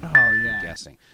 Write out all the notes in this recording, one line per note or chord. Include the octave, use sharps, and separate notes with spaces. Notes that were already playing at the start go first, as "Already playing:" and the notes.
A6